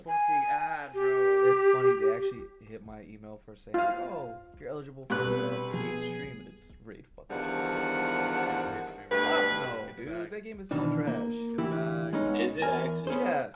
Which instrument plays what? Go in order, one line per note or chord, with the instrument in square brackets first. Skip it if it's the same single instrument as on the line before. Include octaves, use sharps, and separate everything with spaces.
[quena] G#5
G4
[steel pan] F4 F5
[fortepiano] C2 F#6 [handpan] B2 G3 B3 [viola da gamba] B4
[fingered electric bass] F3 [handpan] B3 [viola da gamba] G#4
[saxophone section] E2 D3 D#3 F3 G3 F#5
D2 G2 B2 B4
[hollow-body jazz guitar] B2 D#3 E3 D4
A#3
D2 E3 E4 G4 F#5
G#3 B3 C#4 D#4
E2 A#4 G#5
B3 C#4 G#4 C5